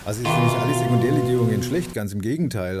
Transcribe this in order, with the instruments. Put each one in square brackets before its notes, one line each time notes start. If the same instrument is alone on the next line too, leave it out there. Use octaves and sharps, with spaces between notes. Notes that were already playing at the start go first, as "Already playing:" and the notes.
[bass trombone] B2 [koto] D#3 E3 [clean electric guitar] F4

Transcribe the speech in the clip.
Also es sind nicht alle Sekundärlegierungen schlecht, ganz im Gegenteil.